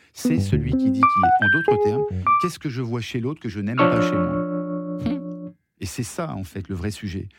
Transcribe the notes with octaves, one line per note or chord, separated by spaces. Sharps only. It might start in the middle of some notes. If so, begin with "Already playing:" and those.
B3
G2
D2
C4
D6
F#5
G6
G#4
F#2
D6
F3 D4 C#5 C#6 E6 F6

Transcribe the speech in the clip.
C'est celui qui dit qui est. En d'autres termes, mm. qu'est-ce que je vois chez l'autre que je n'aime pas chez moi? Mm. Et c'est ça, en fait, le vrai sujet.